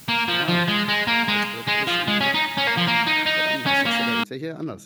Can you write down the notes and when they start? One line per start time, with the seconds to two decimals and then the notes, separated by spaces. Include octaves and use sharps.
0.08 A#3
0.28 F3
0.48 F3
0.68 G#3
0.88 G#3
1.07 A#3
1.28 G#3
1.67 G#3
1.87 F3
2.08 G#3
2.21 C#4
2.34 D#4
2.57 C#4
2.67 A#3
2.77 F3
2.87 A#3
3.07 D#4
3.26 D#4
3.66 C#4
3.86 A#3